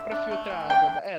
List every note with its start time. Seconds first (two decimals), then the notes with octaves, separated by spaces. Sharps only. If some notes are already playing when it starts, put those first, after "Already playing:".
Already playing: D3 E5
0.11 D4
0.31 A3
0.50 E3
0.70 D4 G5